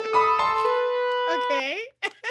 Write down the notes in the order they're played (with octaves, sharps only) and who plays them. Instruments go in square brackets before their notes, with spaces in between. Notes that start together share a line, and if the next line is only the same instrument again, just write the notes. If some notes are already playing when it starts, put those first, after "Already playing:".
Already playing: [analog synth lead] A4
[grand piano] B5 D#6
A5 C6
[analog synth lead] B4